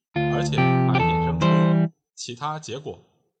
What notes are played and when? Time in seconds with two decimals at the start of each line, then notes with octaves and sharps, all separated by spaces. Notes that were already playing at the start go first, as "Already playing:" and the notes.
0.16 D2 F4
0.58 C3 F3 G4
0.95 G4
0.99 E2 A4
1.42 E3 G3 C5